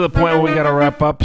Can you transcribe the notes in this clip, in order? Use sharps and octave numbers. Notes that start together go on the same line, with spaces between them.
E3 C#4
D4
D#4
D4
D4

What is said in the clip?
the point where we got to wrap up